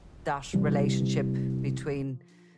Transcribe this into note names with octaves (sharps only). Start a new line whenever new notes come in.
C3 E3 G3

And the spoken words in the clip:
that relationship between